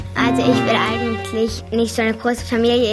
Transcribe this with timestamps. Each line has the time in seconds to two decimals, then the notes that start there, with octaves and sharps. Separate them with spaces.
0.17 C3 F4
0.43 C3
0.53 A#2 G4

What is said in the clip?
Also ich will eigentlich nicht so eine große Familie.